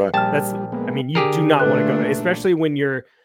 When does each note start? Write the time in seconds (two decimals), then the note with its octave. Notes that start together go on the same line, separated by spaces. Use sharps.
0.14 A#1 G3 G5 A5 F6
0.72 G#3 A#3 B3
1.15 D3 G4 G#4 A#4
1.60 A#2 A3 D4 A4 B4 F#6